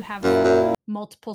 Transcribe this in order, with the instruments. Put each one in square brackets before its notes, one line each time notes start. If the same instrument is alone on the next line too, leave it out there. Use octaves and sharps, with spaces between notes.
[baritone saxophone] F#2 [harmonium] A#2 A#3 E4
[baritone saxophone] F#2